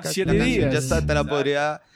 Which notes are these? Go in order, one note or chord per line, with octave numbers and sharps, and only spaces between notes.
A1 E3
C3
D2